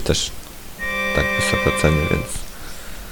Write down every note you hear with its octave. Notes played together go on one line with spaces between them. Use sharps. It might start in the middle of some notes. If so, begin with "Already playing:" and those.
G3 C5 D6 A#6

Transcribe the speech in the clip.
też tak wysoko cenię, więc